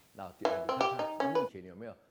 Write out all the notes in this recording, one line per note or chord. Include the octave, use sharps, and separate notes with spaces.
E3
C4
G4
D#4
C#4
B4